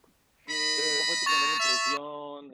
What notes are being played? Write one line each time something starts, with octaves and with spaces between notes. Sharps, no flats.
D#5 B5
A#3 B3 A#5 C#6 A6 F7
E5